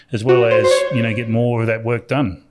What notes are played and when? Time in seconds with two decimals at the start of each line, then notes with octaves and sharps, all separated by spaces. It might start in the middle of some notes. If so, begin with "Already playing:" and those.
0.29 F#4
0.51 C5
0.64 C5
0.71 C#5